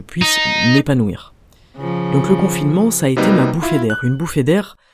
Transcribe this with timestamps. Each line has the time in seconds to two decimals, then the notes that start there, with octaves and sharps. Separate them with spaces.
0.22 D#4
1.77 C#3 F3
3.16 C3 F#3 G3 A#3 D#4 B4
3.62 E4 F4
3.90 F#6